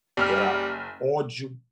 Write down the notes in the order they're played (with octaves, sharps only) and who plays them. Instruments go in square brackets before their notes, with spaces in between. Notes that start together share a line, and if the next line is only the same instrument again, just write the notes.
[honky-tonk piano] F#1 F6 [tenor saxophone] G3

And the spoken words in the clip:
Era ódio